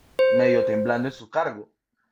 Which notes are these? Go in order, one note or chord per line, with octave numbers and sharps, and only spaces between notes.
C5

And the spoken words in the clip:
medio temblando en su cargo.